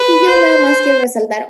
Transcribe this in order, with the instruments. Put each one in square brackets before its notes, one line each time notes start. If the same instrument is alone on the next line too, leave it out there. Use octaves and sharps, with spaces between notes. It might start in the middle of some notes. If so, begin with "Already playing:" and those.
Already playing: [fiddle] B4
C5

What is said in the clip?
aquí yo nada más quiero resaltar